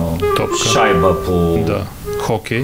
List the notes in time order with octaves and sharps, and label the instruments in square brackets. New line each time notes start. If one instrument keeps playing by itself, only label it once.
[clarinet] G#4
G4
F4
G4
G#4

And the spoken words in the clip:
Топка. шайба по Да. Хокей.